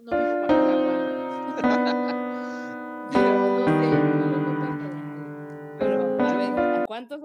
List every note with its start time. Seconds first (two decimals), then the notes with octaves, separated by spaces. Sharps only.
0.11 D4 F4
0.49 C4 D#4
1.64 B3 D4
3.15 G3 B3
3.67 D#3
3.92 D3
5.81 G#3 C4
6.19 B3 D4
6.57 D4 F4